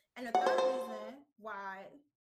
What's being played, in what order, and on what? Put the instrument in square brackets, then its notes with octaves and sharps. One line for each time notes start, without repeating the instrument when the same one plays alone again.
[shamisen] F#5
C5
C5